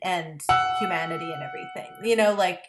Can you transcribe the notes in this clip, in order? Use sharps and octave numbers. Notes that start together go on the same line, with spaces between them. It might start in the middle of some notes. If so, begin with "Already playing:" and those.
F#5 E6